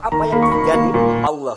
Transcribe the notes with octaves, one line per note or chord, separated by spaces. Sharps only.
D#3 A#5
A#3 B5
C#6
D#3 B5
A#3
A#2